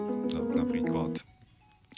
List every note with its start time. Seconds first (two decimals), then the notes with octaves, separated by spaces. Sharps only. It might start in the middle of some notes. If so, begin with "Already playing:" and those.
Already playing: G#3
0.08 B3
0.24 B3
0.38 A#3
0.50 C#4
0.53 B3
0.69 A#3
0.84 E3